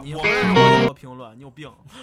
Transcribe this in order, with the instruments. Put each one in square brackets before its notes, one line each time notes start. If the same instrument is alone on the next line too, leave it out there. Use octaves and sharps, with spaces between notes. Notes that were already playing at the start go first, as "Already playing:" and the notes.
[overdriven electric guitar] G#3 [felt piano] C7 C#7 D#7
[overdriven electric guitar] F#2
[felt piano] C3 G3 [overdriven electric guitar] F#4 [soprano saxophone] A#4
[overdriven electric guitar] A#3 C4